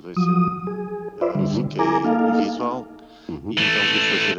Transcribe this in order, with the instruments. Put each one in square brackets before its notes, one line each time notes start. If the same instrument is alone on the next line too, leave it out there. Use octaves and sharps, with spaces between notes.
[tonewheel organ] F3 F#3 D#6
G#4
F4 B4 C5 D5 E5
D3 G3
E4 G#4 A#4 G#5 A#5 D6
A#3 D#4 A4 F5
[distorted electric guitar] E3 A3